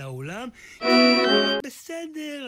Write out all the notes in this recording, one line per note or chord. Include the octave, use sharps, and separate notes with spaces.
B3 E4 F#4 E5 D7
G#3 C#4 G6